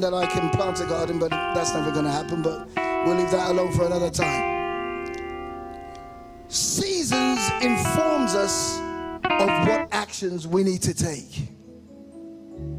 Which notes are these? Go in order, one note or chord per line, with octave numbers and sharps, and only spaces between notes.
F#4 G#4
F4 G4
E4 F#4
F4 G4
F#4 G#4
G4 A4
F#4 G#4
E4 F#4
F#4
D#4 F4
D#4 F4
D4 E4